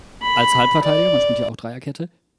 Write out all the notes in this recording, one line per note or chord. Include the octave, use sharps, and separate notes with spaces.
B5
D5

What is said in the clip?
als Halbverteidiger. Man spielt ja auch Dreierkette.